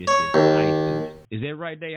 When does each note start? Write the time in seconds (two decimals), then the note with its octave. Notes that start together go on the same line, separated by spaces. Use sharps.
0.07 C#5
0.34 D#2